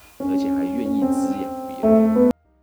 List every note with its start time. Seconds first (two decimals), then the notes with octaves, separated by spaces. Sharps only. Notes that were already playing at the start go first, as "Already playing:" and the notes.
0.20 C#4
0.85 C#4
1.02 C4
1.83 A3
2.16 B3